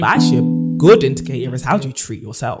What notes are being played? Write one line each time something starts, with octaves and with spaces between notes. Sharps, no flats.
E3 B3 D4